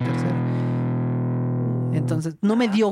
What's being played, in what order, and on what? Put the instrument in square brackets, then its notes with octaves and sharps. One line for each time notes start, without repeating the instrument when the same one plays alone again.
[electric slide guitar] B2 E3